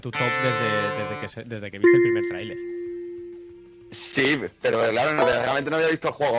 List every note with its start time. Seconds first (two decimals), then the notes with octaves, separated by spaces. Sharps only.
0.15 D3 A4 C5
1.84 F4 A6 A#6 C7
5.18 B4 E5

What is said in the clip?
tu top desde, desde, que, desde que viste el primer tráiler. Sí, pero claro, realmente no había visto el juego